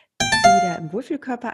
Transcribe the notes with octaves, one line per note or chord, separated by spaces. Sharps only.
G5
A5
F5